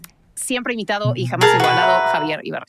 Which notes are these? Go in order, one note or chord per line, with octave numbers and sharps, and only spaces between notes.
B2
G#4 A#4 A5
F#4 B4
E5 A#5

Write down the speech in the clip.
siempre imitado y jamás igualado Javier Ibarreche.